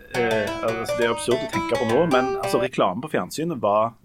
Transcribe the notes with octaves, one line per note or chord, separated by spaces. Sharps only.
F#3
A3
E4
F#3
D4
D#4
A3
E4
C#4
A2
G4
G3